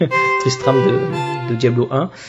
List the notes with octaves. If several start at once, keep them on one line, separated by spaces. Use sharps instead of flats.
G4 C5
G4 B4
F4 A5